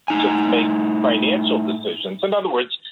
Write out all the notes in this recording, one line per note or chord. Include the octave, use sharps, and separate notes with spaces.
A2 D#4 G#5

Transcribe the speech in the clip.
to make financial decisions. In other words,